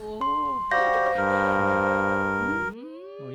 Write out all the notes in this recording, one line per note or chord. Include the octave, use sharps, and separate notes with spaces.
C6
G3 F#4 G4 C5 F5 G6 A#6
G2 A#4